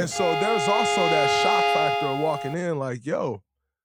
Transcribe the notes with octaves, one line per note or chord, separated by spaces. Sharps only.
G#4 F5